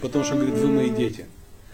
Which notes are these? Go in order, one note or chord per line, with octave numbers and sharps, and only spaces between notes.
D4
A3